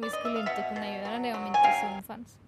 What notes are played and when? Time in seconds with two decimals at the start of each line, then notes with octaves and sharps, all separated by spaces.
0.03 D5
0.13 D#5
0.25 E5
0.36 F5
0.46 B2 E5 F#5
0.76 B2
1.05 F#3
1.34 F#3
1.54 G#5
1.64 F#3 F5 G5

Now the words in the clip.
Vi skulle inte kunna göra det om inte Zoom fanns.